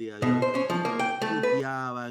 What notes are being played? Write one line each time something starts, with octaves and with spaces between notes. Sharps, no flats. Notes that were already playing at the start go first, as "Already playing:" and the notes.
B2
C5
C#4
F3
A#3
G5
A3
B4